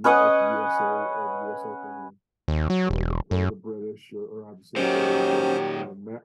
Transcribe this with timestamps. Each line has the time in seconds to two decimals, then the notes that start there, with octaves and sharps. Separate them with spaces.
0.04 C#4 B4 D#5 F#5
2.48 D#2
2.70 F#3
2.90 E1
3.31 F#2
4.76 A#2 D#3 F#3 C#4 G4 C5